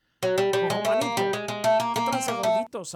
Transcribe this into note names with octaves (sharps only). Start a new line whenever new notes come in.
F#3
G3
G3
G#3
A3
A#3
G3
G#3
G#3
A3
A#3
A#3
C4
A#3
A3